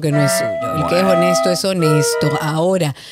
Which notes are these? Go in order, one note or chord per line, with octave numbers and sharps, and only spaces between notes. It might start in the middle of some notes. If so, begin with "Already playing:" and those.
F#3 G3 E5
C4 D#6
E5
A#4 E5 E6
D#5 E5 B5